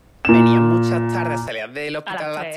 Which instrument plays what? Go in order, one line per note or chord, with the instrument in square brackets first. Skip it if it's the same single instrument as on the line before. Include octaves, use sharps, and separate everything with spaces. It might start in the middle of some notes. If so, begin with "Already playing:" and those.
[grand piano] A#2 E7